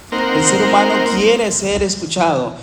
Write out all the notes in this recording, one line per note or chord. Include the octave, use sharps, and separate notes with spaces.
A#3 C4 D#4 A#4 C5 F#5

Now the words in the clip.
El ser humano quiere ser escuchado.